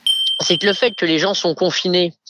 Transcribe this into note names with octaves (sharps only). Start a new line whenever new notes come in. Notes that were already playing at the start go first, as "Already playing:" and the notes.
G7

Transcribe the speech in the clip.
c'est que le fait que les gens sont confinés,